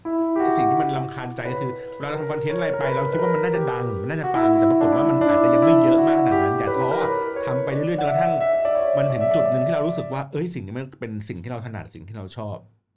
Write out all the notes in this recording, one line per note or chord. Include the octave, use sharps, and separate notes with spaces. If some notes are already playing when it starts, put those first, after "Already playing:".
E4
G4
F#4
B4
A#4
C#5
A#4
B4
B4
A#4
G4
F#4
E4
E4
D4
E4
D4
E4
E4
F#4
G4
B4
A#4
B4
C#5
D5
F#5
E5
E5
E5
D5
C#5
D5
E5
D5
D5